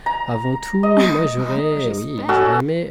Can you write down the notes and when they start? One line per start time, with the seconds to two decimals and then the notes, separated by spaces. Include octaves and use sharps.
0.06 A#5
0.83 D#5
2.29 C#4 F#4 A4 E6